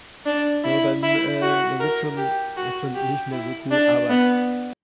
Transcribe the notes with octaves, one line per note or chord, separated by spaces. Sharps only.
D4
E4
E4
F#4
A#4
G4
F#4
G4
E4
D4
B3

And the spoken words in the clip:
So, dann, äh, dann wird schon, schon nicht mehr so cool, aber